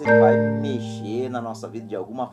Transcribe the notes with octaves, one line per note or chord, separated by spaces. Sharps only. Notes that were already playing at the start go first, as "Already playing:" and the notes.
A2 A3 A#4 D5 A#5 G6